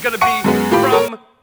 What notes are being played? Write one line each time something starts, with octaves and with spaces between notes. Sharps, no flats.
F#5 C#6 C#7 D#7
F#2 G#3 B3
A2 F4 G4 B5
A4 A#4 C#5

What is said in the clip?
going to be from